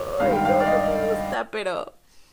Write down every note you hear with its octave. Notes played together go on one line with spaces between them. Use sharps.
G#1 G2 D#3 G3 F5
G5
F5
D5
D#5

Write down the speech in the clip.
ay, no, no me gusta, pero